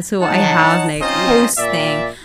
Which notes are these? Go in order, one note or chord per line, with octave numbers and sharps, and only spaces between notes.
D#4 C#5 F#5 A5
C4 C#4 D#4 F4 C5 D#5
A#2 D5 E5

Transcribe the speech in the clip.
So, I Yes, have like yes. hosting,